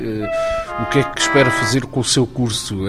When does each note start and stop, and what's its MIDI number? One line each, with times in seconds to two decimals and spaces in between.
0.21 0.61 76
0.67 1.10 65
0.67 1.10 68
0.67 1.10 75
1.19 1.73 55
1.19 1.73 58
1.19 1.73 63
1.19 1.69 64